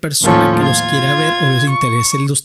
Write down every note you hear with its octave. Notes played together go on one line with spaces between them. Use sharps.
D#2 A2 F3 C#4 A4
F4 G#6
C#6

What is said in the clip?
persona que los quiera ver o les interese los